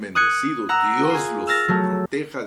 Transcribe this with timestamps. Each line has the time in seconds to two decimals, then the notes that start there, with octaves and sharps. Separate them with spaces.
0.15 D#6 F#6 G#6 C#7
0.69 F#5 A#5 E6
1.10 F4 G#4
1.47 E6 F6 A6 A#6
1.68 F#3 A3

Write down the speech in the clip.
bendecido. Dios los proteja,